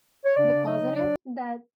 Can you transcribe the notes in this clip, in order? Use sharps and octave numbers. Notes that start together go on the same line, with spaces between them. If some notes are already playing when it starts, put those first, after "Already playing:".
C#5
C#3 D4 D5
C#3
F#3 D#4 D#5
C#3
F#3 D4 D5